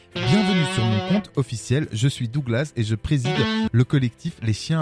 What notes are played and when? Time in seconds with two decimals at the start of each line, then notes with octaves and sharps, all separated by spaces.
0.16 F3
0.23 F#3
3.25 F#3
3.35 A3